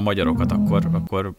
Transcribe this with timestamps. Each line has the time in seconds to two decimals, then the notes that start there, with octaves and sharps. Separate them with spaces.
0.23 B3
0.35 E2 B2 A#3
0.45 G3
0.51 G#3
0.67 E3
0.84 E3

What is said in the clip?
magyarokat, akkor, akkor